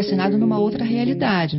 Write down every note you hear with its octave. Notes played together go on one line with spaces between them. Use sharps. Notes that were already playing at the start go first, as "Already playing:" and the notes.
Already playing: G#3
C#3
C#3
F3
G#3
C#3
C#3
F3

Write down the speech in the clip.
assinado numa outra realidade.